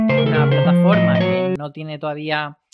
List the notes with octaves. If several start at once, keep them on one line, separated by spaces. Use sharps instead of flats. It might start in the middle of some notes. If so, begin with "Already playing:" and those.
Already playing: A3
C#3 C5
A#4
A4
C#3 A#4
C5
F3
A2 D#5
D#5
F#3 C#5